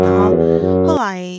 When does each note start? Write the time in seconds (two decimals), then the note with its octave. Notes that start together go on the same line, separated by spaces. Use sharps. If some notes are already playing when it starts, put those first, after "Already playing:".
Already playing: F#2
0.31 E2
0.61 F#2